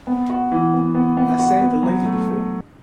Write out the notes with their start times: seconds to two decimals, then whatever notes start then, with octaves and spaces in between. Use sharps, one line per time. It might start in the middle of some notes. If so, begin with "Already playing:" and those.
0.07 B3
0.30 F#4
0.52 E3
0.74 B3
0.95 B3
1.17 B3
1.39 F#4
1.61 B3
1.83 F#3
2.05 A3
2.27 A3